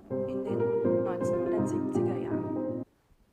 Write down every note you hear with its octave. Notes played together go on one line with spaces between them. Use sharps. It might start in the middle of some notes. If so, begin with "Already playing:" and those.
C3 G3 C5
A#2 G3 A#4
A#4
A#4
A#2 F3 C5
C3 F3 C5
F4
F4
C3 G3 D#4
A#2 F3 G4
C3 F3 D#4
D#4
C4
A#2